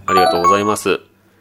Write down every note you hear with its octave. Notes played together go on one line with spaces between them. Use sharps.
D6
F#5
E5
G5
C#6